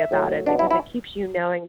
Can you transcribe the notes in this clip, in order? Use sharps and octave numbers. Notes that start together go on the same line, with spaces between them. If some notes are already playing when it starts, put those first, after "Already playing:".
Already playing: E5
A2 F#3 A3
B2 F#3 B3 D4
E4
E4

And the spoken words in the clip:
about it because it keeps you knowing